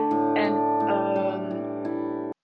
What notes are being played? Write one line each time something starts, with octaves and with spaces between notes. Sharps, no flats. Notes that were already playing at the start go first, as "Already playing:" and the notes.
Already playing: D3 A3 D4
A2
D4
A2
G3
E3
E4